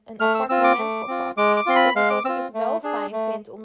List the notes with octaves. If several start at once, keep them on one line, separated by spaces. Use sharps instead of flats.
A3 F6
E6
C4 F4 E6
D6
A3
C4 F4
G#3 D6
D6
C4 F4 C6
B5
G#3 F5
D6
C4 F4 E6
A3
D4 G#4
A3